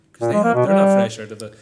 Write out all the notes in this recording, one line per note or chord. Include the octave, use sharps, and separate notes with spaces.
A#2
G#3
A#3
B2
G3